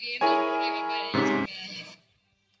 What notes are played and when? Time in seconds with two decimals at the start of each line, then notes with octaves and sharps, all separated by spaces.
0.21 E4 G#4 A#4 C#5 G#5
1.14 G#2 C3 C#4